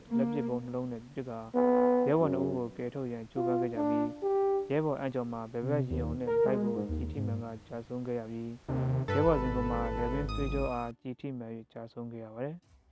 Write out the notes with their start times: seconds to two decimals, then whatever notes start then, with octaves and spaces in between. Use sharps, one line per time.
0.11 A#3
1.55 B3
2.20 F#2
3.36 F4
3.77 D4
4.23 G4
5.62 C3
5.90 D#2
6.26 A#4
6.44 G#3
6.75 G#2
6.89 D#2
7.16 G#2
8.68 D#2 C3
9.08 G2 A4 B4
9.26 G#1
10.29 D#6